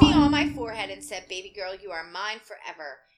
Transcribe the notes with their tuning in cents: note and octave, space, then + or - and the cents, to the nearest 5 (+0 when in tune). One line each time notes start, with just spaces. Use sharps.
D4 -5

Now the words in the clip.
me on my forehead and said, Baby girl, you are mine forever.